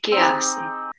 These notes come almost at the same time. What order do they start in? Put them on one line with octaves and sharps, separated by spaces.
C4 D#4 G4 G#4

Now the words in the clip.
¿Qué haces?